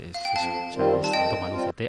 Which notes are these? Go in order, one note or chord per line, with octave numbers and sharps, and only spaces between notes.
F5
G5
F2 F5 A5
D#3 G3 C4 F4
A5
F2 D#5 G5
G3 C4 F4